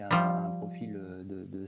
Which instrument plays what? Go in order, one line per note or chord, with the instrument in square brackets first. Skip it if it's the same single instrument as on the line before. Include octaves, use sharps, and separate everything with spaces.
[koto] F3 G3